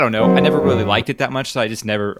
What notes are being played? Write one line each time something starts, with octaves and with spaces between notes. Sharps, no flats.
D#3 F#3 C4
G2 F#3